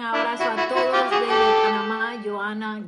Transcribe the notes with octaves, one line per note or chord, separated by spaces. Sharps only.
D4 E4
E4 F#4
E4 F#4
E4 F#4
F4 G4
F#4 G#4
G4 A4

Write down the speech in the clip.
abrazo a todos desde Panamá, Joana